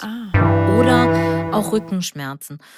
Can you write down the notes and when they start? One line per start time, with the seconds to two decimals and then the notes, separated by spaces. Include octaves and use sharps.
0.34 G2 E3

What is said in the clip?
Ah oder auch Rückenschmerzen.